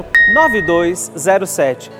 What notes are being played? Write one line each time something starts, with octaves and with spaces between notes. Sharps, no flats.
A#6